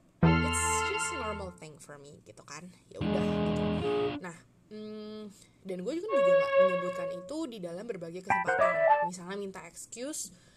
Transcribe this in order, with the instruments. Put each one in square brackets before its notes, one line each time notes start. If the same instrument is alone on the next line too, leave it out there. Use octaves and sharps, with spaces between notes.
[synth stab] E2 [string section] A4 C6 F6
[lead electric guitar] E2 D4 [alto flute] G#3
[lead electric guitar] D4 F4 [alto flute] G#4
[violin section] C#5
[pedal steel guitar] G5 A5 B5
A#4 C5 F#5
[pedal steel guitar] C#5 D#5 D6 [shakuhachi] E5
[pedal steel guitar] D5
[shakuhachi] A5